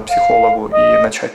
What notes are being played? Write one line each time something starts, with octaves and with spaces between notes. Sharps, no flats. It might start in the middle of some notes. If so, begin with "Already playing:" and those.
F5
D#5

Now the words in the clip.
психологу и начать